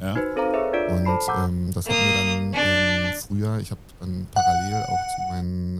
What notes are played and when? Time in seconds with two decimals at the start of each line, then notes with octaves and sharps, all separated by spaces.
0.15 D#4 F#4 B4 C5
0.36 C4 A4 C5 F5 A#5
0.54 G#4 A4 B4 C#5 E5
0.73 D4 F4 D5 D7
1.05 A4 C5 A5 B5 C7
1.28 F#5 A#5 D6 E6 G6
1.87 A#3 D#6
2.53 D4
4.36 F#5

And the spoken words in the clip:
Ja. Und ähm, das hat mir dann ähm, früher, ich habe dann parallel auch zu meinen,